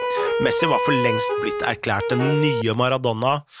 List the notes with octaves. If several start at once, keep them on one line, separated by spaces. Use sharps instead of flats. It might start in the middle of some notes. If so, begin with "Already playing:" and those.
Already playing: B4
G#4
A#4
B4
G#4
A#4
G#4
D#4 F#4 A#4